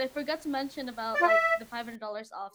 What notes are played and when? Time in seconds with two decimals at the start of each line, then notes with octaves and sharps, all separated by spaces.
1.15 D5
1.21 F4
1.27 E5